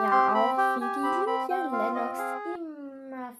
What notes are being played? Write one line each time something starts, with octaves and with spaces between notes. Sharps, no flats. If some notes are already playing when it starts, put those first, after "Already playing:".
Already playing: G4
C4 C6
C4 B5
G4 G5
G4 G#5
C4 B5
C4 B5
C4 G5
F4 F5
C4 D#5
G#4 F5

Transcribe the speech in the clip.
ja auch, wie die Lydia Lennox immer